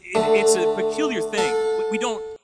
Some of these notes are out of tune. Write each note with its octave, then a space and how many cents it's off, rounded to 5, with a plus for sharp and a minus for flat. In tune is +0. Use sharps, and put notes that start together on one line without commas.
D3 +20 A3 +0
A4 +0 F#5 -40